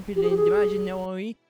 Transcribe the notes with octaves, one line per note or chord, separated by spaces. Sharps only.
G4
G#4
G4
G#4